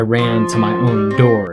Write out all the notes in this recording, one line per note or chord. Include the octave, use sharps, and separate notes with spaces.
F3
F3
G3
C4